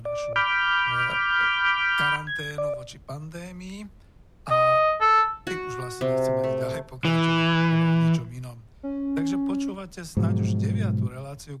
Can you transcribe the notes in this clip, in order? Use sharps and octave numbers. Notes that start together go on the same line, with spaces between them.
D5
B5 D6 F6 G6
G#6
D5
D#5
A4
F#4
C3
A3
E3
C#4
G#2 B2 F3 F#3